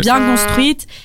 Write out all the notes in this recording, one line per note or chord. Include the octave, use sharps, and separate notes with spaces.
G#3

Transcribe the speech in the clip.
bien construite